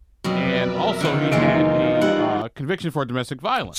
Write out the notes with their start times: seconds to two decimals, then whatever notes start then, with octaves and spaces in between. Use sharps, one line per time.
0.24 F2 B2 F#3 B4 D5
0.61 A#4 E5
1.00 D3 D#3 F3 D#4 F4
1.32 F#1 D#3 E3 G#3 D7
2.01 G3 E4 F#5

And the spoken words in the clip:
And also, he had a uh, conviction for domestic violence.